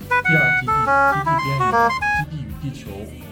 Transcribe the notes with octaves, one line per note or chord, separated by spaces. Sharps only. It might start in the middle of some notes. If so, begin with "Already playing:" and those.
B4
F#5
A4
C#4
G4
E4
C6
F#4
A#3
C6
G#5